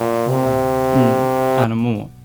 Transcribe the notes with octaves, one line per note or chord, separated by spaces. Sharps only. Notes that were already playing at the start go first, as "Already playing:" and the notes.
Already playing: A#2
C3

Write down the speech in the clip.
うん。うん、あのも